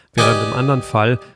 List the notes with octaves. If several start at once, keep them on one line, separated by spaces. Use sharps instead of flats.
G4 B4 D5 D#5 G#5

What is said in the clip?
Während im anderen Fall